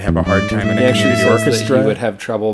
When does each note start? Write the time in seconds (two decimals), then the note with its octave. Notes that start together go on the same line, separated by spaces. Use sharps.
0.08 E2
0.26 F#2 D5
0.38 G#2
0.51 A2
0.63 A2 E5